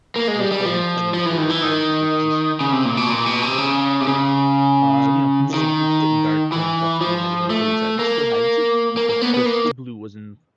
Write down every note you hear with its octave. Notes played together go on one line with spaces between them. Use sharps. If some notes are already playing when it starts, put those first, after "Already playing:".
A#3
G#3
G3
G3
F3
F3
E3
D#3
E3
D#3
C#3
C3
A#2
B2
A#2
B2
C3
C#3
C3
C#3
D#3
E3
F3
A3
A#3
A#3
A#3
B3
B3
A#3